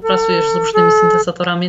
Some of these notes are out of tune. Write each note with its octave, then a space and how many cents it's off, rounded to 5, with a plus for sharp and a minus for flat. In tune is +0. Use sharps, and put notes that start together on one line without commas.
A4 +35
A4 -35